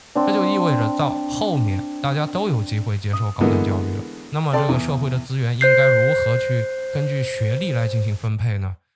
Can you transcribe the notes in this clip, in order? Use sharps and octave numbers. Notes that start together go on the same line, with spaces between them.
C4 D4
D#6
D3 E3 G#3 A#3 B3
A4 D5 G5 A5 C6
E2
C5 G6 C7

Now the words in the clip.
这就意味着到后面大家都有机会接受高等教育了。那么这个社会的资源应该如何去根据学历来进行分配呢？